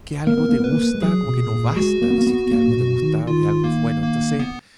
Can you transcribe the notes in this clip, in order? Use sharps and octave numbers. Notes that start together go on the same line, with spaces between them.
A#3 A#4
B3
A#3
B3 B4
A#3
G#3
F#3 G#4
B2
G#4
A#2
G#3 F#4
A#3
B3
A#3
B3
A#3
A#2
B2
D#3
D#3 F4
A#3
A#3
B3